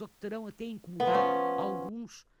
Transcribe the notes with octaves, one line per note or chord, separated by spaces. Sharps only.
B3
F3
C#4